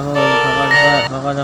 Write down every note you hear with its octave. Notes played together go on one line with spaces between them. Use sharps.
A4 A#4 D5
F#5 A#5 A#6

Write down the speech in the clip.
فوز فقد فقد